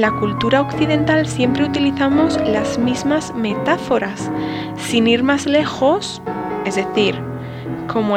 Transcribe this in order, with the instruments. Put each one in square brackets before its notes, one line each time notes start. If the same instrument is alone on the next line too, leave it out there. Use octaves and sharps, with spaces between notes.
[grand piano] E1 E2 C#3 C#6
C6
G#5
E1 D#2 D#3 A3 E5
F#2 C#3 F#3
G#1 F#2 D#3 G#3 E5
D#5
C#5
C2 C3 F#3 A3
C#2 C3 F#3 A3 C5
A1 G#2 D#3 F#3
F#2 E3 G#3
C2 C3 F#3 A3
G#1 G#2 F#3 A4
G#4
F#4
E1 E2 C3 G#4
C2 C3 E3